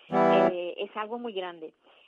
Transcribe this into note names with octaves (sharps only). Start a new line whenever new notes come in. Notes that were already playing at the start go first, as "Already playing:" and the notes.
E3 G3 B3 E4